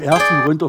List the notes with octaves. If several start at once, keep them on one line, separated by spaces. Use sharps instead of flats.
G#4 D5 G5